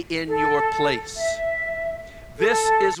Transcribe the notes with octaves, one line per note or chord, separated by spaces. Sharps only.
A4
E5
A4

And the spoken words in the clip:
in your place. This is